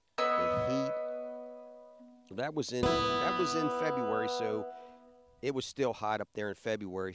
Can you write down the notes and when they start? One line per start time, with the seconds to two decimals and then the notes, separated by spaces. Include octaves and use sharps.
0.18 B3 C#5 D#5 E6
2.83 B3 E4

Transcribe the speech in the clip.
the heat. That was in that was in February, so it was still hot up there in February.